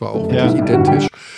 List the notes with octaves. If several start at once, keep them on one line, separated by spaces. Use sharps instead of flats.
F#1 A3
E2 B2 G3
B1 E4
A2 G3
G1 F#4
D3 G3 G4